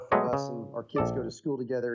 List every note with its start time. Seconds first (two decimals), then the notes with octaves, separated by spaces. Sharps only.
0.12 F#3 G#3 A3 B3 C#5 D#5
0.33 C#3
0.96 A#1 A4 D5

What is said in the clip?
from us, and our kids go to school together.